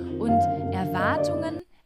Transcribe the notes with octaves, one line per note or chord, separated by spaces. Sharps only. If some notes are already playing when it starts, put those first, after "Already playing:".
Already playing: F2
D#3
F#2 F5
D3
F#2
D3
F#2 D#5
D3 D5
G#2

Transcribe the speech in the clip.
und Erwartungen